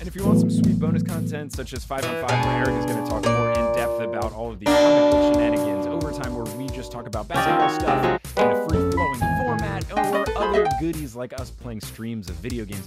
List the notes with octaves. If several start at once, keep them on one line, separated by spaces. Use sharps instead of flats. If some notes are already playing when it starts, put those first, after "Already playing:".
A2 E3 F#3 A3 B3
E3
B2 D4 G#4
A#2 D5
B2 A#3 D4
C#4 G4 D5 D#5
D#3 F3 C4
F#4 C#5
C3 G#3 D4
F3 F#3 G#3 F#4
G3 G#3 B3 B4
F2 C#4 A4
B5
G#1 E2 G#5
A2 D#3
D4 D#5 G5 G#5
C#4 D5 D#5
A4 B4
F4 G#4 C5 B5
G#4 D#5 E5
G5